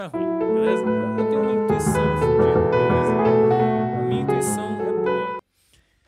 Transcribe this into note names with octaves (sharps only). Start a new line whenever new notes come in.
F#3 E4
F#3
A4
A3
F#3 B4
A2 B4
A2
G#3 A4
G#3
A4
G#3
D#2 G#4
D#2
B4
D#2
B2 A4
E2
E2
B2 B4
E2
A3
G#4
B2 A4
B2
F#4
A3
B2
B2
C#2
F#3 G#4
G#2
G#2
F#3 A4
F#3
B4